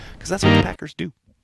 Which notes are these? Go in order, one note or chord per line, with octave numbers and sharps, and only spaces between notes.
G2 D#3 A#3